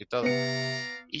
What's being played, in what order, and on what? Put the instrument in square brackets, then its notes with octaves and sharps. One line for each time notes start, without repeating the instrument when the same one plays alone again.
[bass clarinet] C3 [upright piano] B3 C#7 [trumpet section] D5 F5 A#5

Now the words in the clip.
y todo. Y